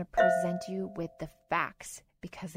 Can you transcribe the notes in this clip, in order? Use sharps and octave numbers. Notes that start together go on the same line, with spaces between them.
C5 E5 F5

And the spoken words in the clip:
to present you with the facts because